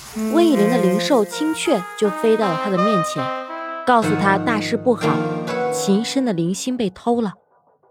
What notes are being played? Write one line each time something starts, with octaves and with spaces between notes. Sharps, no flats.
A3
F3
A#4
G#4
D#4
C4
D#5
C4
E4
G#2 D#3 F3 D#4 F#5
D#3 F3 A#3 D4 F4 G5
C#4 B4 C#5 E5 F#5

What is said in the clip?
温以玲的灵兽青雀就飞到了他的面前，告诉他大事不好，秦深的灵心被偷了，